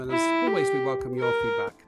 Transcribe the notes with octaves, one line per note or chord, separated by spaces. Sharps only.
E4
G4
A#4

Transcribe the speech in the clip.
And as always, we welcome your feedback.